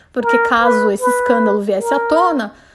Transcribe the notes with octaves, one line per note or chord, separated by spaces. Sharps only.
A#4
B4
B4
A#4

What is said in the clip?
porque caso esse escândalo viesse à tona,